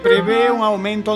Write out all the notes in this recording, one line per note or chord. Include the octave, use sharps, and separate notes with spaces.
A#4
F3
C4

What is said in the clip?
prevé un aumento